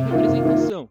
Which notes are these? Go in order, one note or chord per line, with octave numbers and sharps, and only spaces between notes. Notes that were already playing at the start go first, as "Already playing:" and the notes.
Already playing: C3
D#3 A#3 F4
C3
D#3 A#3 F4